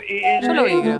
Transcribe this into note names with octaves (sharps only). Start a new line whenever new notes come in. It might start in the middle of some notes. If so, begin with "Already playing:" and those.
F#5
B3
B4
F4
A3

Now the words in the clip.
eh, el, Yo lo vi, creo.